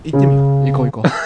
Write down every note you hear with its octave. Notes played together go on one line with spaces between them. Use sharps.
C#3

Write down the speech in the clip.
行ってみよ行こう行こ